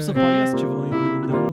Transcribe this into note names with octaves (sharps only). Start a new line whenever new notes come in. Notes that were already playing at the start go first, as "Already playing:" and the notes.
C3 C4
G3 A#3 F4
C3 E4
G3 A#3 F4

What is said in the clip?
să pariați ce vă îndemnăm noi.